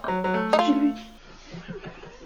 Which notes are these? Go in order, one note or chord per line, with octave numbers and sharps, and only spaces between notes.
F#3
F#3
A3
D#4
F4